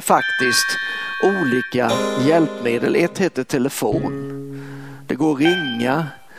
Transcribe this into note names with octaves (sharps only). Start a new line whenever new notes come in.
G6 A6 D7 G7
C#6 G6 G#6 A#6
G3 G#3 C4 D4 A#4 D5
C#3
G5